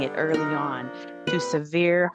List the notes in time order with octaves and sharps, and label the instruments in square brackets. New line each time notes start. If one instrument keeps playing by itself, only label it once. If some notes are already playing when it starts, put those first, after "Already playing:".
Already playing: [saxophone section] D3 G3 B3 D4
[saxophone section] C#3 F#3 B3 D#4 [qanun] A#4
[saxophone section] F3 A#3 D4
[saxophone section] A#2 G3 C4 [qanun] B4